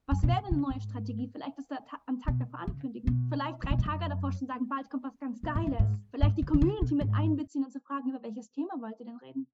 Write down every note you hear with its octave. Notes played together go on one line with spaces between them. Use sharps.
F#2
B2
G#2
C#3
G#2
B2
C#3
B2
C#3
B2
G#2
F#2
B2
G#2
F#2
G#2
G#2
C#3
D#3
C#3
B2
G#2